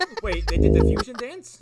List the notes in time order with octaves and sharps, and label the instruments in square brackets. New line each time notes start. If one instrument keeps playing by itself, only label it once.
[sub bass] G#1
[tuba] G#1 [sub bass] D2